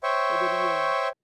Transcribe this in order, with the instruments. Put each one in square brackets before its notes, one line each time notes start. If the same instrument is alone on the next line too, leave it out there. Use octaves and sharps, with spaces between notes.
[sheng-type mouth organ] C5 C#5 E5 G5 C#6